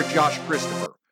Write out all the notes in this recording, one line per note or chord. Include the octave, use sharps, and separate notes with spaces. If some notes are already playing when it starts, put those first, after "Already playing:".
Already playing: C3 F3 D5 F5
C3 F3 C5 D#5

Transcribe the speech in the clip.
a Josh Christopher.